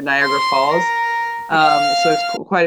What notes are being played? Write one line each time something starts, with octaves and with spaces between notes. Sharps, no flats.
C6
A#4
F5 F6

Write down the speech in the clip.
Niagara Falls. Um, so there's quite